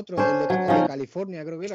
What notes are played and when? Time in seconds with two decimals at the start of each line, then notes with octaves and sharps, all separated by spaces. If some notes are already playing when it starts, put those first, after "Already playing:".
0.17 C#4 D4 C5
0.50 F#3
0.68 F3 C#4 D#4